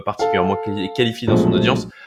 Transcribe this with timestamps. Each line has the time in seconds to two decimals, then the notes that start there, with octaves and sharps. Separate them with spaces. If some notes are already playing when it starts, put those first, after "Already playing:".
0.19 A4 F5
1.27 A#1 B2 F3 F#3 G#3 A3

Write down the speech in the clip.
particulièrement qualifiés dans son audience